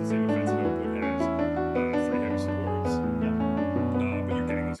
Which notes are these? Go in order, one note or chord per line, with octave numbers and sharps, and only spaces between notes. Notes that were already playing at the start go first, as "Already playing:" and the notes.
Already playing: A2 E3
A3
G#2 D4
F#4
E2 E3
A3
C#4
E4
D4
F#4
B3
D4
F#2 B3
D4
D4
G#4
E2 B3
A2
A3
C#4
F#2 D4
B2
B3
D4
E2 B3
D4